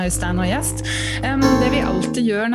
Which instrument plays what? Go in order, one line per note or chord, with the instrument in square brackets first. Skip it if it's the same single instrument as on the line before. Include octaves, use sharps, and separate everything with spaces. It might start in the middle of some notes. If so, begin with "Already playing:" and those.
[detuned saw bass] A1 [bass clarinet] G#2
[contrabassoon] D#2 [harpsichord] C4 A4 C#5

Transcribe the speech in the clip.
Øystein og gjest. Um, det vi alltid gjør